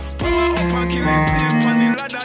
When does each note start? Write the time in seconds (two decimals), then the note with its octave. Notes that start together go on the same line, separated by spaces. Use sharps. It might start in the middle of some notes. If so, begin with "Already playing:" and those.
0.22 F4
0.56 F3
1.01 D#3
1.50 A#3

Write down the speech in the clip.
Power up and kill the snake pan the ladder